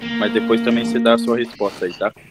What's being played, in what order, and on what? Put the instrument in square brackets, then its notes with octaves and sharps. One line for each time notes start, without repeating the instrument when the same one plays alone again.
[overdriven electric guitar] A#3